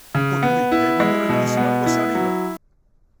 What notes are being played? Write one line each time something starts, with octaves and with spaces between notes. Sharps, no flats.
C#3
B3
E4
G#3
B2
B3
E4
F#3